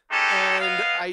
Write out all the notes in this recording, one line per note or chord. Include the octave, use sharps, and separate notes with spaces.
G#3 C#4 D#4 G4 A4
B3 D#5 F5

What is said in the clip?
and I